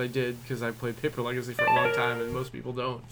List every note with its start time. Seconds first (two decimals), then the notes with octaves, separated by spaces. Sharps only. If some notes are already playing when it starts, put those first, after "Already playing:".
1.59 D5
1.68 A5
1.76 C#5
1.85 A#4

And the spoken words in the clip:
I did because I played Paper Legacy for a long time and most people don't.